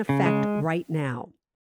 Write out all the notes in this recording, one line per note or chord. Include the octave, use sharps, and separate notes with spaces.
C#3
G#3